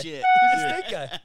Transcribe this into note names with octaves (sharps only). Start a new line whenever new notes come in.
F#5